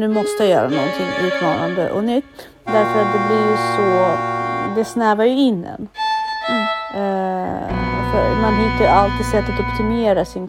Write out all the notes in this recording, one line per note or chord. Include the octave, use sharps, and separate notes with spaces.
G#4
C#4 D5
A#2 F#4 F5 G5
A5
E5
A#1 F#3 B3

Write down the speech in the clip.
nu måste jag göra någonting utmanande och nytt. Därför att det blir ju så, det snävar ju in en. Mm. Eh, för man hittar ju alltid sätt att optimera sin